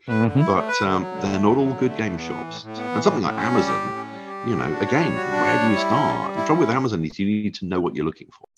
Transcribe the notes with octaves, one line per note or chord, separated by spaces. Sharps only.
B4
D3
E4
A3
B4
D3
F#3
D3
A3
E2
F#3
D3
A3
E2
B3
E3
A2
A2
B3
E3
A2
A2
C#4
G3
G4
A2
C#4
G3
G4
A2
F#4
D4
C#5
G3
F#4
D4
C#5
G3
E4
C#4
G3
G3
E4
C#4
G3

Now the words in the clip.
Mhm. But um, they're not all good game shops. And something like Amazon, you know, again, where do you start? The trouble with Amazon is you need to know what you're looking for.